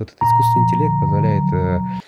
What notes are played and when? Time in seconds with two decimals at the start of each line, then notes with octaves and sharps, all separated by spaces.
0.21 A#2 A#5
0.55 F3
0.89 D3
1.22 F#3
1.56 B2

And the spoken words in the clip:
вот этот искусственный интеллект позволяет э,